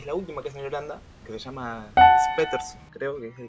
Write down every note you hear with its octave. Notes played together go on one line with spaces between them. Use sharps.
F#5 A5